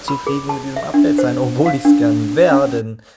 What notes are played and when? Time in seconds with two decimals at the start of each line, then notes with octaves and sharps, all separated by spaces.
0.08 B5
0.27 G#4
0.49 A5
0.76 E5
0.94 D4
1.18 C5
1.66 F5
1.85 D4
2.51 C#4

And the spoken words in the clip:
zufrieden mit diesem Update sein, obwohl ich es gern wäre, denn